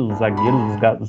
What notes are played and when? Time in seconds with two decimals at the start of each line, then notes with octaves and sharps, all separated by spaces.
0.10 C2
0.28 B2
0.37 B5
0.46 G#3 G#5 A#5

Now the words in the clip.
os zagueiros, os, os,